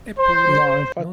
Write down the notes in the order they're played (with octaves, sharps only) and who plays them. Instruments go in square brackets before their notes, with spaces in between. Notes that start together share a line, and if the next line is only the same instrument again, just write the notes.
[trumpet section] C5